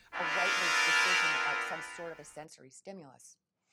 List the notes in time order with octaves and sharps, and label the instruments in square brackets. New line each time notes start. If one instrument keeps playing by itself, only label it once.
[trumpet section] B3 C4 D4 E4 F4 A#4